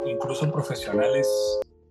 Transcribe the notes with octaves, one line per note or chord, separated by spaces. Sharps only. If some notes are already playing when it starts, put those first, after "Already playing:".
Already playing: F4 G#4 C#5
D#4 G#4 C5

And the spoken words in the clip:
incluso profesionales